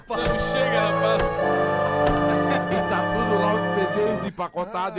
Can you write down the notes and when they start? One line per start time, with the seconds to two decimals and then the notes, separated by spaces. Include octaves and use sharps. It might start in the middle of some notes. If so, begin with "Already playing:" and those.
0.12 A2 E3 D5
0.75 C#5
1.38 G2 D3 F3 D5
2.64 G#2 F3 D5
3.90 D2 C3 F3 D#5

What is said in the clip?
paz. Não chega na Páscoa. E tá tudo lá, os presentes empacotados,